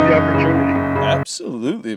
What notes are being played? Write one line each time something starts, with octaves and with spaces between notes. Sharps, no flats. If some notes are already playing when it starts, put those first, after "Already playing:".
Already playing: F#1 E3 D#4
F#1
C#3
F#1
F#1
C#3